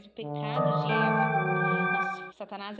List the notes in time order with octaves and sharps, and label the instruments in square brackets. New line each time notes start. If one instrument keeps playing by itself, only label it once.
[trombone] D3
[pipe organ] D#3 F3 [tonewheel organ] D5 D#5
[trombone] A3 [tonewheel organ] G5 D6
[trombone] F#3